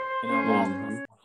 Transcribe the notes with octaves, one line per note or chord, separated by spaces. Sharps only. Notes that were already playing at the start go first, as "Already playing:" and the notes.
Already playing: C5
C#4
C5
C#5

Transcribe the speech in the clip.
in the long mm-hmm. run?